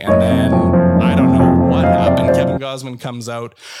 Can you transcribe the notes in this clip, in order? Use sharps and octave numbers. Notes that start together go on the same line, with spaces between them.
F#1 C#5 D#5
C3
F2
F3
F#1
C3
F2
F3
F#1 D#5 F5
C3 D5 E5
F2 C5 D5